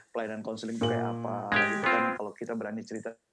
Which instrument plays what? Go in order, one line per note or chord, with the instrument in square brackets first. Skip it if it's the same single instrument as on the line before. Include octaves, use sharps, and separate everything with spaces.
[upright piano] A#2 F#7
[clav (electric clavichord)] G#3 G4 [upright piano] G#6 A#6
[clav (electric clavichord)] B3 F4 [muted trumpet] C4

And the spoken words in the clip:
pelayanan konseling itu kayak apa gitu kan kalau kita berani cerita